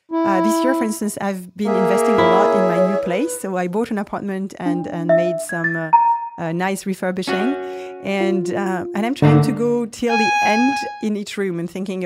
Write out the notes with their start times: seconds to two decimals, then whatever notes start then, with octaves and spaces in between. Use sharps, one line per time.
0.11 E4
1.67 A#3 G#4 E5
2.18 E4 C#5
3.03 B4
4.66 D4
5.09 E5
5.49 G#6
5.64 A6
5.93 A#5
7.28 C#4 F#4
8.21 F4
9.22 G#2 D3 A3 A#3
10.08 G#5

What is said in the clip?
Uh, this year, for instance, I've been investing a lot in my new place. So I bought an apartment and and made some uh, uh, nice refurbishing, and uh, and I'm trying to go till the end in each room and thinking,